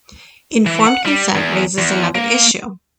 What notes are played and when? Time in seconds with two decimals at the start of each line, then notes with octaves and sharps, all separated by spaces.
0.66 E3
0.86 F#5
1.06 G3
1.35 E2
1.78 E2
2.15 A#3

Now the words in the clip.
Informed consent raises another issue.